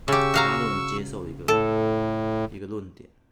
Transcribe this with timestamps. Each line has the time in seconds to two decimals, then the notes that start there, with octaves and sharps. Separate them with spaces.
0.08 C#3 G4 C#6 E6
0.34 F#4 F5 A#5
1.48 A2 A4